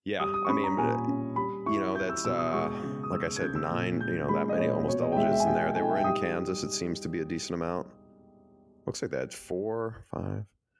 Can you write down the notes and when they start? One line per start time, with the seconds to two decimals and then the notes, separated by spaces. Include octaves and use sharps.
0.20 G3 D#6
0.34 D#6
0.45 C#6
0.48 C#4 B5
0.64 A#5
0.77 A#2 G#5
1.07 C#4
1.36 G3 B5
1.66 E4 C#6
1.95 E4 G6
2.09 E6
2.25 B2 E6
2.38 D#6
2.53 G#3 C#6
2.83 C#3
3.03 D#6
3.12 G#3 E6
3.36 G#6
3.41 C#3 G6
3.55 E6
3.71 A#2
4.00 G#3 G6
4.29 G#3 B5
4.49 D#5
4.59 A#2 C#5
4.88 B2 C#5
5.02 D#5
5.12 G5
5.17 G#3 E5
5.31 E5
5.40 G#5
5.46 B2 G5
5.75 D#4 G#5
5.83 G5
5.90 E5
5.96 G5
6.04 G3 D#6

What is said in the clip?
Yeah. I mean, you know, that's uh, like I said, nine. You know, that many almost double digits in there. They were in Kansas. It seems to be a decent amount. Looks like they had four, five.